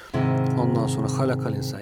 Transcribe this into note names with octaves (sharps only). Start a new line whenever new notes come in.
G#2 C3 D#3 E4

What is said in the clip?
ondan sonra halakal insan.